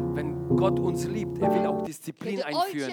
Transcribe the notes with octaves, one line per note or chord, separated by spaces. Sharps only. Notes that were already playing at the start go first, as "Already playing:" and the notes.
Already playing: E2 C#3 F3
E2 C#3 F3
F#3 A3 D4 G4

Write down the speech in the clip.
Wenn Gott uns liebt, er will auch Disziplin Kiedy einführen.